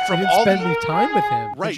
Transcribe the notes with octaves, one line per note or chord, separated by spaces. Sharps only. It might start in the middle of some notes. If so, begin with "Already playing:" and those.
Already playing: F#5
A#4
G#4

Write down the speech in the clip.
From you didn't all spend the- any time with him. Right.